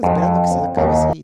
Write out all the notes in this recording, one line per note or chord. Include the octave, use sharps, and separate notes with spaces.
F2
D#2